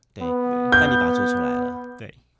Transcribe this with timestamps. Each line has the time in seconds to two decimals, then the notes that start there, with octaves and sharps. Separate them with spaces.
0.22 B3
0.72 G6